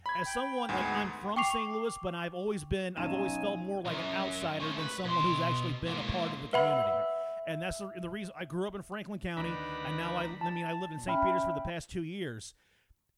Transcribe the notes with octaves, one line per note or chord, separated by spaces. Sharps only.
B5 G#6
G5
D2 G#2 B3 G#4
G5 C#6 D6 C7 F7
B1 C#4 D#4 G#5 C6 E7
C2 F#2
A3 C#4
B4
B2 C6
G#2 A#3
B4 E5 F#5 B5
D2 D#3 D4 B4 A#5 B5
A5
C#4 E5 G5 B5 F6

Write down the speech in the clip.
as someone like I'm from St. Louis, but I've always been I've always felt more like an outsider than someone who's actually been a part of the community. And that's the, the reason I grew up in Franklin County and now I I mean I lived in mm-hmm. St. Peter's for the past 2 years.